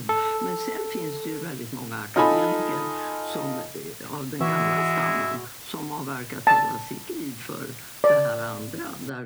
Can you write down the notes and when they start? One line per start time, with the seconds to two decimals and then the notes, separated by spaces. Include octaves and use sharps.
0.09 A4
2.16 D#4 F4 A4 G#5 B5
4.41 E3 G#3 E4 F#4 D5 E5
6.47 A5
8.04 D5